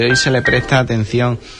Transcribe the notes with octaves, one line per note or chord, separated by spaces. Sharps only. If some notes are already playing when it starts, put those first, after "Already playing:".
G6
A#6